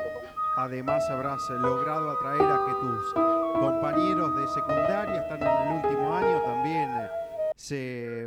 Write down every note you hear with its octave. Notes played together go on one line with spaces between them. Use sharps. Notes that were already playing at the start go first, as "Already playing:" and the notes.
Already playing: D#5
D#6
E5 E6
D#6
B4
G4
E4 D#6
C#6
E4
E6
D#4 D#6
D#5
E5
D#5
E5
E5
D#5 A#5
A#5
G#5
G#4
G5
A#5
A#4 G#5
E5
D#5